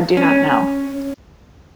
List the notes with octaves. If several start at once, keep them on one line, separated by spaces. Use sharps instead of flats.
C#4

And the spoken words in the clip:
do not know.